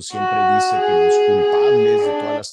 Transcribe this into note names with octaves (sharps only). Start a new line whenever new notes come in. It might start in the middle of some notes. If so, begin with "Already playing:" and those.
F#4
G#4
G#4
D4